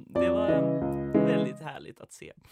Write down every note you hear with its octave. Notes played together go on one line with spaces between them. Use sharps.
F2 D5
C#3 E3 D#5
C#2
C#3 E3 G#3